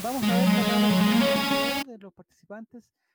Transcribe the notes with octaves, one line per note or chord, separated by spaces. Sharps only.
G#3
F#3
G#3
G#3
F#3
G#3
A#3
C#4
C#4
C#4